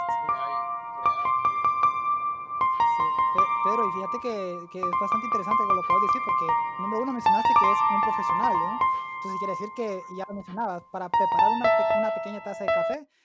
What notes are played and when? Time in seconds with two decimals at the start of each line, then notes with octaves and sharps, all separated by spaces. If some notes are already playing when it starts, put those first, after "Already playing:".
Already playing: F5 C6
0.09 A#5
0.29 D6
1.06 D6
1.25 C6
1.45 D6
1.65 D6
1.83 D6
2.61 C6
2.80 A#5
3.00 C6
3.19 C6
3.38 D6
4.83 D6
4.93 C6
5.12 D6
5.32 D6
5.51 C6
5.70 D6
5.90 C6
6.09 D6
6.29 C6
6.49 A#5
7.26 A5
7.45 A#5
7.56 D6
7.64 C6
8.03 A5
8.30 C6
8.44 A#5
8.55 C6
8.81 C6
11.14 A#5
11.32 A#5
11.39 A5
11.64 E5
11.90 E5
12.68 E5